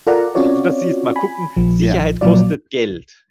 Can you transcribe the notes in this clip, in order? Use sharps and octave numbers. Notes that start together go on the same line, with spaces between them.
F4 A4 A#4 D5 F#5 A#5
C4 C#4 F4 F#4 C#5 D5
G#5 B5
A#1 F3
A#2 F3 F#3 F4 D5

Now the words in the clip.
wie du das siehst, mal gucken, Sicherheit kostet Geld.